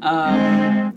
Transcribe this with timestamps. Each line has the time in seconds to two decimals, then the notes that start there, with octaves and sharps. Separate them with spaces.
0.25 G#3 C4